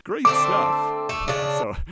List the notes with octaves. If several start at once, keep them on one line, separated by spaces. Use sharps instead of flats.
D3 A3 C4 D6
A3
C#3 D4